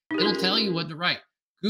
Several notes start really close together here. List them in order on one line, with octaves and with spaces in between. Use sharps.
D#4 G4 A#4 F4 C#4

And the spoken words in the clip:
It'll tell you what to write.